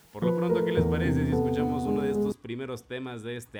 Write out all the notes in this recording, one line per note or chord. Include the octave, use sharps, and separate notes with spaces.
F3 B4
A3 A#4
E2 A#4
C3
B3 A4
B3
G#3
G#3